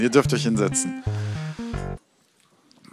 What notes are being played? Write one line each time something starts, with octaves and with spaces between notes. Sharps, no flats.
D3
C#3
C4
G#2
D#3
A#3
F#1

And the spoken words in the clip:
Ihr dürft euch hinsetzen.